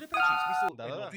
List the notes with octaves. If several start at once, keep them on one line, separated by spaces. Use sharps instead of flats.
F#5 A5 D#6 F6